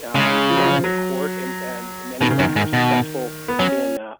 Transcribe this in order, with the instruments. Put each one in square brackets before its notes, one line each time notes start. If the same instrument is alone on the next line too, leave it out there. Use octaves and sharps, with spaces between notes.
[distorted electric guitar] C#3 [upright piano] G#3
[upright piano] F3
F#3
F3
F#3
[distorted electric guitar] B2 [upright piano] D#3
[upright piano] C#3
[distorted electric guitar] F#2 [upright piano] D#3
[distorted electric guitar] G#2
B2
[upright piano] B3
[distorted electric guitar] F#3 [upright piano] C#4